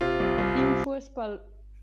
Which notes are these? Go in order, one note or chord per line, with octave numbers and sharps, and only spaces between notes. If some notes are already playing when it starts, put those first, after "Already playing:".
C3 F4
C2
C2
C3